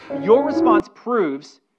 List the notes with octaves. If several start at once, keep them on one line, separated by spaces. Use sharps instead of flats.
C#4
C#4
E4
F#4